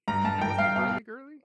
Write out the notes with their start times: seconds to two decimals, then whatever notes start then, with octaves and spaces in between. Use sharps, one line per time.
0.08 G2 A#5
0.25 G2 A5
0.41 G2 G5
0.58 G2 F5
0.76 B2 F5